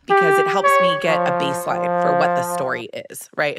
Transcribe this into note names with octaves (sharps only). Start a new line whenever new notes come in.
G4
C#5
F3
F3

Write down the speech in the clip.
because it helps me get a baseline for what the story is, right?